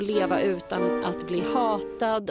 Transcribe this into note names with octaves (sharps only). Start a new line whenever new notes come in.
C#4 E4 A4 C#5
B3 D#4 G4 A#4 D5
A3 D4 G4 A#4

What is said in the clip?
leva utan att bli hatad